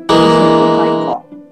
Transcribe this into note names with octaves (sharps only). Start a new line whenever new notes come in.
E3 G#3 A#3